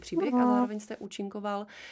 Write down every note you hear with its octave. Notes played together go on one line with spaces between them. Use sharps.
E4
G4
D4
B3